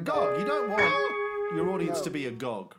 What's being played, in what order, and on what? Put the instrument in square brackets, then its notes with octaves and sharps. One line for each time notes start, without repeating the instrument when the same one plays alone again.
[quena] G#4 [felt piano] D5
[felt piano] C#6 G#6 C#7
F#3